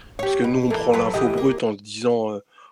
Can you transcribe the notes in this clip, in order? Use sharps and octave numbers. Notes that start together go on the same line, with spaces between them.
G4 C#5
B2
E3 A#3 A4
F#3 A4 B4
E3 G4 D#5
A#3